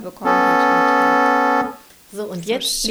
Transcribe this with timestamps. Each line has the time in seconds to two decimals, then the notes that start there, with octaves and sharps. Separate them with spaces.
0.25 B3 C#4 A4